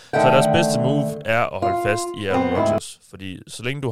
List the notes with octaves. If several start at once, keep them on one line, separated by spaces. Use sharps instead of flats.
D3 D#3 A3 F#5 G5
F4
B3 C4
D2 G#2 E4